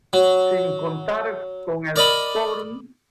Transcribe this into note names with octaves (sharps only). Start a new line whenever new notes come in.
F#3
A#4 D5 D#5 B5